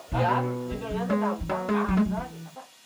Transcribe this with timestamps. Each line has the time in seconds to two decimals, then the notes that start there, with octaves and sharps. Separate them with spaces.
0.12 B2
0.21 A#2
0.28 B2
0.71 C#3
0.90 F#3
1.10 G#3
1.41 E3
1.49 F#3
1.69 G#3
1.88 F#3
1.97 G#3
2.06 F#3
2.17 E3